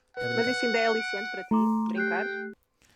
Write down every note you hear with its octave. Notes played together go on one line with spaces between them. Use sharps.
B4 F#5
D7
A3 A#5 C6 D6
G4 G5 F#6 C7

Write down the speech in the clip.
é brincar. Mas isso ainda é aliciante para ti? Brincar?